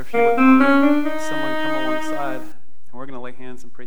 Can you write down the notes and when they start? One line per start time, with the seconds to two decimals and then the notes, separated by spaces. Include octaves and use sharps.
0.14 A#3
0.37 C4
0.60 C#4
0.82 D4
1.05 D#4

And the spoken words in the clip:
If you wouldn't mind someone coming alongside, and we're going to lay hands and pray